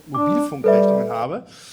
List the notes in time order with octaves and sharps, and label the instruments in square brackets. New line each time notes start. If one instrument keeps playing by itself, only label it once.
[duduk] D4 [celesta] D6
[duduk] G3 [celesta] A4 B4 E5